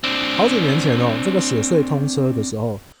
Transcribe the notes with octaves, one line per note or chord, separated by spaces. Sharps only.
C4 D4